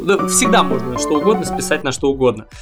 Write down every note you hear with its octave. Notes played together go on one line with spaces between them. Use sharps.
F#3 D6
F#3 C#6
A3
D4 C6
C6
F#3
F#5
F#3
G5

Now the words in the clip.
Да, всегда можно что угодно списать на что угодно.